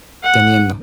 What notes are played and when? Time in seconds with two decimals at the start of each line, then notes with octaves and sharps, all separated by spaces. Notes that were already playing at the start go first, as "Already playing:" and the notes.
0.24 F#5